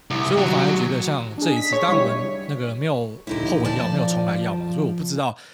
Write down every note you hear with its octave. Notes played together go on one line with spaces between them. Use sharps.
C2
D#2 F#3
D4 G#4
B6
C#5
G3 E4
A#1 D#2 D3 D#4 E4
F3 D5 A5